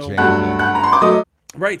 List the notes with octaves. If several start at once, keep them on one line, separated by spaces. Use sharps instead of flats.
G2 F#3 A3 F#5 F#6
F#5 F#6
A#5
C6
D6
F#3 A3 D#5 D#6